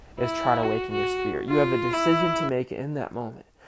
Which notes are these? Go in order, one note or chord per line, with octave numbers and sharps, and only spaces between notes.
E4
F#4
F#4
F4
E4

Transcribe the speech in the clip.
is try to awaken your spirit. You have a decision to make in that moment.